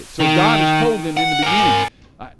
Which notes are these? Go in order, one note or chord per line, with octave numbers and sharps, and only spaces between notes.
D#3
F#5
A#4 G#5